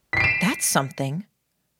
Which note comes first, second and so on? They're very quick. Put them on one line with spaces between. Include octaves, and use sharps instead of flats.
B6 C7 D7 E7